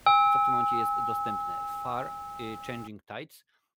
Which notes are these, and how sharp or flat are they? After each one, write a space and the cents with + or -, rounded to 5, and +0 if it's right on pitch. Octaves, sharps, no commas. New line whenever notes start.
G#5 -35 E6 -25